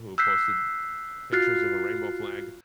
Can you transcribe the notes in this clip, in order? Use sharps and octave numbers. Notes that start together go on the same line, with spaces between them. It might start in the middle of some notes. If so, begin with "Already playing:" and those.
E6 F#6 G6 B6 C7
F4 F#4 F6 F#6 A6 C7